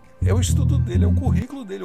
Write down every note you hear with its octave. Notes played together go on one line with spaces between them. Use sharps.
A1 F#2
E2 B2 E3
F2 F#3 B3
E2 C3 F3 G#3